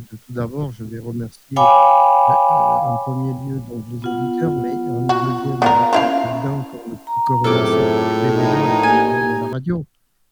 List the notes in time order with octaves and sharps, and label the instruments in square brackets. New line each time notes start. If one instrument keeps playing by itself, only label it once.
[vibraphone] C#5 F5 G5 G#5 B5 D6
B3 F4 F#5
[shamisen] F#4
[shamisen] B3 F4 A#4 [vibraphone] D5
[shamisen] F3 E4 F5 [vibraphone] C#4
[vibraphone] A#5
[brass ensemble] F#2 C3 [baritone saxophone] A2 [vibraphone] F4 G#4 [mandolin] A4 D6
[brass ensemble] A#1 D#4
[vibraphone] A#3 G4 [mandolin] G#5